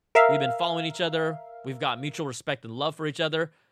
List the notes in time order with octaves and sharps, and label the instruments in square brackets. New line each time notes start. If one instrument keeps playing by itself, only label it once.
[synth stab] A#4 E5 F5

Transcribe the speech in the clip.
We've been following each other. We've got mutual respect and love for each other.